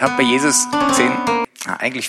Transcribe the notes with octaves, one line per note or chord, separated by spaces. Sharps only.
B3
D4
C#4
C4
B3
A#3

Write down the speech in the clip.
habe bei Jesus gesehen, eigentlich